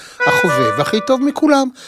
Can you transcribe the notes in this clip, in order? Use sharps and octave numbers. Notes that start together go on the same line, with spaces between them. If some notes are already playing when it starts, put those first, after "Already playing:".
B4
D5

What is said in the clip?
החובב הכי טוב מכולם.